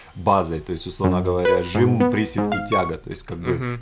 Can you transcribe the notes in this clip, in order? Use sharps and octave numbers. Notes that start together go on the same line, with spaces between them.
F#2
B4
G#2
B3
G#2
F5
C#6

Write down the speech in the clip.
базой, то есть, условно говоря, жим, присед и тяга, то есть, как бы uh-huh.